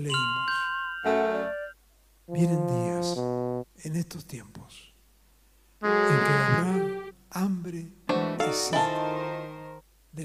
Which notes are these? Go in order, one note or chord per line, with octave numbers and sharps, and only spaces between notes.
C6 F6 F7 F#7
G6
F#2 A3 F#5
D5
F3
B2
F#3 G#3 G#4 A4
G4
E3 G#3 A3 D4 F#4 C5 A5
D#4 F#4 A4 D5 F5
D#3 E4 F4 A#4 C5 D#5 G#5 A5